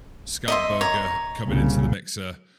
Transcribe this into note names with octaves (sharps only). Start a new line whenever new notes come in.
D#5 E5 C6
C#5 A#5
C2 A#2 C#3